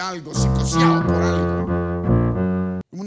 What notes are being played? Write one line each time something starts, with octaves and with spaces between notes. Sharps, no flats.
C2
E3
F2
F2
A#1
F#2